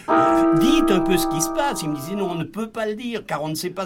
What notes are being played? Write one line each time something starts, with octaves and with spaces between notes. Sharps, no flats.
D#4 E4 G4 A#4